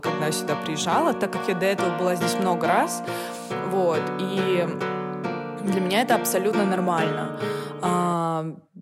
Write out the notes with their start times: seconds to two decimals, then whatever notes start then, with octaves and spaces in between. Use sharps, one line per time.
0.04 F#3 A#3 D4 F#4
0.47 F#3 A#3 D4 F#4
0.91 F#3 A#3 D4 F#4
1.34 F#3 A#3 D4 F#4
1.78 F3 A#3 D4 F4
2.20 F3 A#3 D4 F4
2.64 F3 A#3 D4 F4
3.07 F3 A#3 D4 F4
3.50 D3 F#3 B3
3.94 D3 F#3 B3
4.37 D3 F#3 B3
4.80 D3 F#3 B3
5.24 F3 A#3 D4
5.67 F3 A#3 D4
6.10 F3 A#3 D4
6.53 F3 A#3 D4
6.97 D3 G#3 D#4
7.40 D3 G#3 D#4
7.83 D3 G#3 D#4